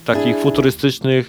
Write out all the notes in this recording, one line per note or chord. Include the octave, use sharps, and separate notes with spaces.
D4 E4 G#4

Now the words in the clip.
takich futurystycznych